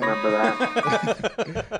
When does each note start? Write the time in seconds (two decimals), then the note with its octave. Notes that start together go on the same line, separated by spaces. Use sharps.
0.02 D#4 C#5 B5 A#6
0.83 B4 G#5 D6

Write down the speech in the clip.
Remember that.